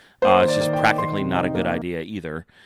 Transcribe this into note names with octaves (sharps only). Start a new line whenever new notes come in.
A#3 C5
D#3
D5
D#3
G5
D#4
D#3 C6
C3
D#4
A#3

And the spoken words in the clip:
Uh, it's just practically not a good idea either.